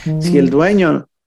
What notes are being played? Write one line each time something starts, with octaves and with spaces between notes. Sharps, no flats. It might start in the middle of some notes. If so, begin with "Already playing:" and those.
D#3
F3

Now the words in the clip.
si el dueño